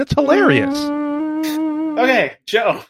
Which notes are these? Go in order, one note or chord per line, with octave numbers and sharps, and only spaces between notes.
C#4
D4
D#4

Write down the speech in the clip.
It's hilarious. okay, Joe.